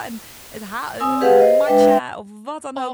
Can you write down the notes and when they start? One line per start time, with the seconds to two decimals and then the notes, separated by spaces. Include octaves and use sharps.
1.00 C4 G#5 D#6 E6
1.21 G4 G#4 B4 F5 F#5
1.40 C5 D#5
1.66 G#3 D4 B4 E5 G5
1.83 E5 G5